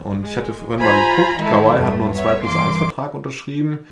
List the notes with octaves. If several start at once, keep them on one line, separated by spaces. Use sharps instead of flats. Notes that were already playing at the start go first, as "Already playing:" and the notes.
G#3
F4 C5 G#5 A#5 B5
D#3 E3 G#3 D#4 E4 A4
B1 E2 G2 G3 A3
B3 C#5 E5
G2 E3 A#3 C6 D6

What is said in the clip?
Und ich hatte vorhin mal geguckt, Kawhi hat nur einen 2 plus 1 Vertrag unterschrieben.